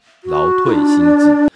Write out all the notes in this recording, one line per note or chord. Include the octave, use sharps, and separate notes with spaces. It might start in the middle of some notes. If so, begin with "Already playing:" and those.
F#4
D4